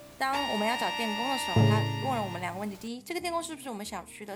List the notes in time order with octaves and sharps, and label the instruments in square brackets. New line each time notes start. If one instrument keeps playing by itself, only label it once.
[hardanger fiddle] D4 A#5
[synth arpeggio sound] A2 C#3